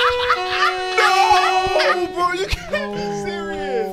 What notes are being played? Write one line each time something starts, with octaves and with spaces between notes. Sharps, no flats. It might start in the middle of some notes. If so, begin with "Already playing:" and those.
Already playing: B4
F#4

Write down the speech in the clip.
No, bro, you can't be serious.